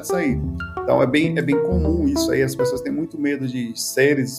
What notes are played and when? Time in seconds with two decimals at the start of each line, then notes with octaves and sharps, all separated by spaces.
0.10 G4
0.30 D2
0.44 F2
0.60 F6
0.77 F#4
1.24 E3
1.52 A#4
1.72 D#2
1.85 G3
2.16 E4
2.59 B4